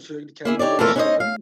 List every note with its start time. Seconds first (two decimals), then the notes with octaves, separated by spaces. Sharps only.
0.45 A#3 E4 G#4
0.59 D#4 G4 C#5 D5
0.79 F2 A#2 E3 A3 F4 A#4
0.96 C#4 D#4 F#4 B4 C5 D#5
1.20 F5